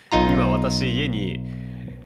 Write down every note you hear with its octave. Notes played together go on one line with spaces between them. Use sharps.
B1 D#4 F4 A#5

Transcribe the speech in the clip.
今私家に